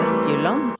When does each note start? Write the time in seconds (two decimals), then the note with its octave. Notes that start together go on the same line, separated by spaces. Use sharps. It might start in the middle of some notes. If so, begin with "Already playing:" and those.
Already playing: E3 G3 A3 A#3 C4